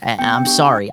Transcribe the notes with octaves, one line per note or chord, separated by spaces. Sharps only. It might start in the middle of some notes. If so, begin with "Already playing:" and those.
B3 G5
D4 G4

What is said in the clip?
I'm sorry.